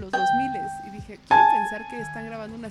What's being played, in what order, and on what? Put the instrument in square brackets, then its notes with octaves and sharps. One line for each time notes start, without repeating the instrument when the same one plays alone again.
[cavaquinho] G5
[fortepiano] G#5 [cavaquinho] A5